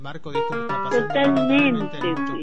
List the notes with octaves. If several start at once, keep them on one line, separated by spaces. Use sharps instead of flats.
A#4
A#3
G3
G#4
F5
F#2
E5
F3
D4
B3
C#4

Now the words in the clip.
marco de esto que está pasando lamentablemente en muchos